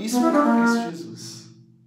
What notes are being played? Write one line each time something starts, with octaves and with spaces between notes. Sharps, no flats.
B3
E4
D4
A#3